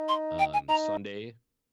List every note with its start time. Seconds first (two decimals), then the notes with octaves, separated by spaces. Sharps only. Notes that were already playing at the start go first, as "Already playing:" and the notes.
Already playing: D#4
0.08 C6
0.39 G5
0.53 G#5
0.69 D#4 A#5